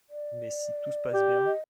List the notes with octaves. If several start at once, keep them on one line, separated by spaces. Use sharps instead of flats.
D5
G4
D#5